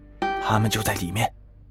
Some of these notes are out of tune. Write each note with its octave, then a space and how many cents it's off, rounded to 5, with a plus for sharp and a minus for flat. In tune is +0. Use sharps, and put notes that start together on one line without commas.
G4 -10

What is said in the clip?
他们就在里面。